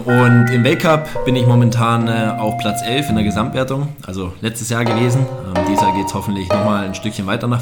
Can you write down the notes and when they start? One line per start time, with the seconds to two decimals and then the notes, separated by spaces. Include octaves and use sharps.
0.07 F#4 D#5 G5 F6 F#6 A#6
0.42 A#3 B6
1.15 B4 C5 D5 A#5
2.01 B2 F5
3.08 F2
4.86 F#3 C4
5.55 D4 D#4 F#4
5.78 A#5
6.50 E3 D#5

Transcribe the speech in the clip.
und im Weltcup bin ich momentan äh, auf Platz 11 in der Gesamtwertung, also letztes Jahr gewesen. Ähm, dieses Jahr geht es hoffentlich nochmal ein Stückchen weiter nach